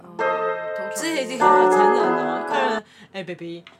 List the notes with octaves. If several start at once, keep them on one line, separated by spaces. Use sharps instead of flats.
A4 C5 D#5
F#3 D4 A5
G#4
B3 E4
A3 A5